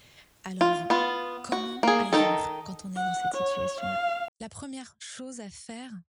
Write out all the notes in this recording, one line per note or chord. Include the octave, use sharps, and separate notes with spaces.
F4
B3 F4
F#4
A#3 G#4
D#3 D#4 A4
F#5
C#5
F5